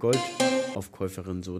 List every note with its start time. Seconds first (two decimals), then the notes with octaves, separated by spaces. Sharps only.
0.13 F4
0.40 C4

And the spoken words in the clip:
Goldaufkäuferin so.